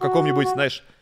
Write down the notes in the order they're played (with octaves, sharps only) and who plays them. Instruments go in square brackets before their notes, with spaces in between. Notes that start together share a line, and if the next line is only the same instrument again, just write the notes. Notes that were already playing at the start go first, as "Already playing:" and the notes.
Already playing: [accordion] F#4
F#4